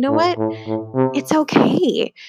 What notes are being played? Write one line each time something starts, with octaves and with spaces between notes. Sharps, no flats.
A2
A2
A2
C3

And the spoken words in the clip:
know what? It's okay.